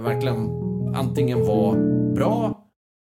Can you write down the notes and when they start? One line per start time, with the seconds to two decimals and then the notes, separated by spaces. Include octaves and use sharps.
0.07 B2 G#4
0.25 E2
0.43 E2
0.62 F#3
0.80 B2
0.99 E2
1.17 B2 A4
1.35 E2 A4
1.54 A3 E4
1.73 F#3 D4
1.91 B2